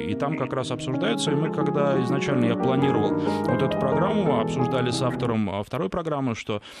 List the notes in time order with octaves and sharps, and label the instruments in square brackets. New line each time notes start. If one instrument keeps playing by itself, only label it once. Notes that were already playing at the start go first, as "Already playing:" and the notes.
Already playing: [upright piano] A#3 [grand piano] A#4
[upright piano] C3
D#4
C3
D#3
D#3
C#4
G#3
[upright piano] F3 [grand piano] A4
[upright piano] G#3
[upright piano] F3 [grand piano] G#4
[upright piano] G#3
[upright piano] F#3 [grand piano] F#4
[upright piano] F#3
D4
F#3
[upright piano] A#3 [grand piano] G4
[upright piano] G2
[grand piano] G#4
[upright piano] D#3
[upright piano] G2 [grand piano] A#4
[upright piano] G#3 [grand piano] A#4
[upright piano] E3
[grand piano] C5
[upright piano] E3
[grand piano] D#5
[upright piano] G#3
[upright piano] E2 [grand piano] A#4
[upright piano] G#3
[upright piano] B2 [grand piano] A4
[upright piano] E2
[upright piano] C2 [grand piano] G#4
[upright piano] B2
C2
B2